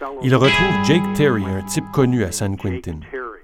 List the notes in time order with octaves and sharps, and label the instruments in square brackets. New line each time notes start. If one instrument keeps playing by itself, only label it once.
[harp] G#2 G3 [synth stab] E4 G#4